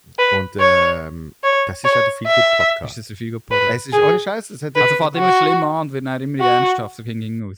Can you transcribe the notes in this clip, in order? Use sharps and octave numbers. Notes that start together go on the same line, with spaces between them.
B4
C#5
C#5
C#5
E5
B4
G#4
B4
F#4
F#4